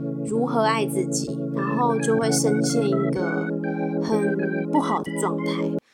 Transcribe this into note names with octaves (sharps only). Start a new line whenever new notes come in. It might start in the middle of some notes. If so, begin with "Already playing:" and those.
Already playing: C#3 E3 A3 C#4
C#3 E3 A3 C#4
C#3 E3 A3 C#4
A5
G5
G#5
G5
C#3 E3 A3 C#4 F#5
F#5
F#5
F5
E5
E3 G#3 C#4 F#5
G5
E3 G#3 C#4 G5
G#5
G5
B5
E3 G#3 C#4 B5
C6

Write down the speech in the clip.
如何爱自己，然后就会深陷一个很不好的状态。